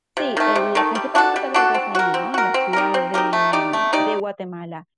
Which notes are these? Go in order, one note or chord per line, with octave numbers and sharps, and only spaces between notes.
C3
D#3 A3
C3
D#3 A3
G3
D4 F#4 A4
G3
D4 F#4 A4
C4
F#4 A#4
C4
F#4 A#4
C4
D#4 G4 A#4
C4
D#4 G4 A#4
A3
D#4 G4 D5
A3
D#4 G4 D5